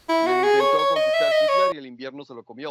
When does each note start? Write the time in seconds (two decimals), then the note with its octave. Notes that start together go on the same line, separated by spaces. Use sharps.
0.09 E4
0.26 F#4
0.44 G#4
0.61 C#5
0.79 C#5
0.96 D#5
1.14 E5
1.31 D#5
1.49 C#5